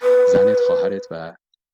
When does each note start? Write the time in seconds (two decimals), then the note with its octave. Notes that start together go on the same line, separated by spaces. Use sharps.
0.02 B4